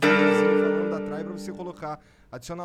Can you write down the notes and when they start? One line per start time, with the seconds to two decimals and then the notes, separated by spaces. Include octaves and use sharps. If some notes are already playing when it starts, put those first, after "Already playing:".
0.02 G3 D4 A4 A#4